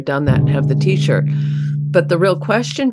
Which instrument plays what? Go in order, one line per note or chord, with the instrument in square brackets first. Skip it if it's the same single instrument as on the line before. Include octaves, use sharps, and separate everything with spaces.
[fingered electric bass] B2 D3 G#3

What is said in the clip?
done that, and have the t-shirt. But the real question